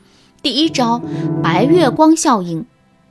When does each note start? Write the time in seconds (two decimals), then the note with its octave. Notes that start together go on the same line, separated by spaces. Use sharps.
0.63 D3
0.68 E3
1.03 D3
1.13 E3
1.23 D3
1.36 E3
1.55 E3
1.72 D3